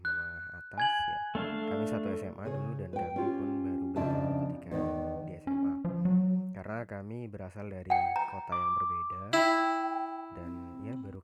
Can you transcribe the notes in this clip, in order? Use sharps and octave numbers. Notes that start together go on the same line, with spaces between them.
F#6
G#5 G#6 F#7
A3 D4 F5
C#3 G#4 C#5
B4 G5
C#4 F4 G4
F2 C#3 D4 D#4 E5 A5
E2 D#3 B3
C#4
F3
F#3
F#5 G5
A#5
D6
E4 G5
C4